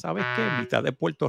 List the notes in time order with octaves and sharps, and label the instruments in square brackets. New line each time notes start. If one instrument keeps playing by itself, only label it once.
[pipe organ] B2